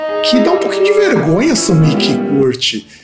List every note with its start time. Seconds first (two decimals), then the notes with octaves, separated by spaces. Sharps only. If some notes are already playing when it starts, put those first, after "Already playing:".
Already playing: D#4
0.09 G#4
0.34 E4 G#4
0.45 G3
1.13 G3
1.19 E3
1.57 C#4 E4
1.69 A#3 C#4
1.82 G#3 B3
1.94 G3 A#3